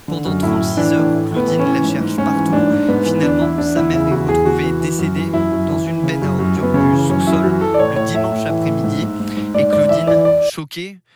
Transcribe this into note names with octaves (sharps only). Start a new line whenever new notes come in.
D3
F#2
A2 E4
A2
E3 D4
A2
A2
A2
B3
E3
C#4
E3
G#2
G#2
G#2 C#4
E3
G#2 D4
G#2
G#2 B3
E3
E2 D4
E2 E4
E2 D4
E2 E4
C#3 E4
E2 F#4
E2 G#4
E2 F#4
E3
E3
F#2
E3
F#2 E4
F#2
E3
E3
C#3
F#2
F#2
F#2
B3
C#3 C#4
E3
F#2 C#4
F#2 E4
E3 F#4
E3 A4
D5
A2 C#5
A2 C#5
A2 E5
A2
E3
A2
G#2
G#2
G#2
G#2
G#2 D5
G#2 D5
E3 E5
E3 D5
D5